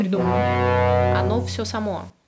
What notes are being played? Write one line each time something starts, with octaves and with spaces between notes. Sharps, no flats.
F#2 B2